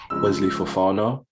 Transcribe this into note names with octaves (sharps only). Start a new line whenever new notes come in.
C#3 F3 G#3 E6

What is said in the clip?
Wesley Fofana.